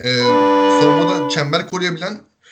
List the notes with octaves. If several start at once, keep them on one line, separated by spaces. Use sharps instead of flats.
D4 B4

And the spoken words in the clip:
e, savunmada çember koruyabilen